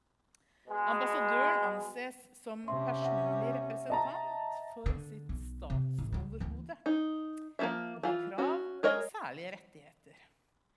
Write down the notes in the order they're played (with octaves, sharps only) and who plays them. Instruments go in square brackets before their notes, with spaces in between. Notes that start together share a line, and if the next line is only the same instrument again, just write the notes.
[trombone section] B2 G#3
[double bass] C3 C#4 [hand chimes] E5 C6
[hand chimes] E5 F#5
[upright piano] D#5 A5 A#5
[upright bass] D3
B1
C3
A1
C#2 G3
D2 E3
[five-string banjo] D#4
F3 A#3 E4 F4 E5
E3 F4
C#4 F#4
G#3 A#4 C#5 D#5